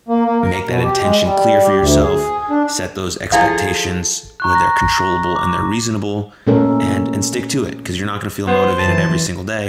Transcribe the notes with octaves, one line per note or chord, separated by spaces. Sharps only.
A#3
A#3
A#4
B2
G4
G#3
G3
G4
D2
G#4
D4
F3 E4 G#4 A4 F5
A#5 C#6 F#6
A#6
D6
A#2 A3 C#4 A4 A#4
B3 C5
F#2 E3 A5